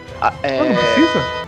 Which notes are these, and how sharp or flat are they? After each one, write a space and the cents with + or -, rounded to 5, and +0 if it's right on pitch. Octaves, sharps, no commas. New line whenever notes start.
B4 +10 D#5 +0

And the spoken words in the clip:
Ah, é, Ah, não precisa?